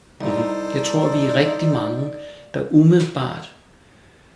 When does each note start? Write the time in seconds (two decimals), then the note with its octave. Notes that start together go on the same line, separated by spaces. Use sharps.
0.21 C2 D#4 A4 C5 D5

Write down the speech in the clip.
Mm-hmm. Jeg tror, at vi er rigtig mange, der umiddelbart